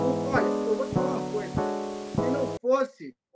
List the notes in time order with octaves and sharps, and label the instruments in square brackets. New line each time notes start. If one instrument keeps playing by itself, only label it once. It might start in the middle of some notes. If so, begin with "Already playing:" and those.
Already playing: [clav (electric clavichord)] G#2 E3 B3
G#3 B3 D4 G#4 C#5
D3 F#3 B3 F#4
G#3 D4 F#4 A4 C#5
G#2 E3 G#3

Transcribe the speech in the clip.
Um, olha, eu vou te falar uma coisa. Se não fosse